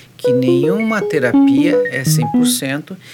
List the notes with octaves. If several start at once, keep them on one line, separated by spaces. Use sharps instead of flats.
B4
F4
A#4
C#7
G#4
C#4
D4
B4
A#6
D#3
G#5
B3